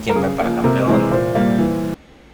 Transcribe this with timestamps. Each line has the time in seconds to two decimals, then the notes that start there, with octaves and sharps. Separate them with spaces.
0.10 A#4
0.16 C#3 G#4
0.39 A#3
0.45 F3
0.64 C3 A#4
0.87 E3 G#3 C4
1.11 A#2 C5
1.35 G3 A#3
1.59 E3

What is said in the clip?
¿Quién ven para campeón?